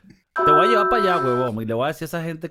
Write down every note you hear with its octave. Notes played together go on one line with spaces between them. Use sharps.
F#4 E5 B5 E6 G6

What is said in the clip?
te voy a llevar para allá, huevón, y le voy a decir a esa gente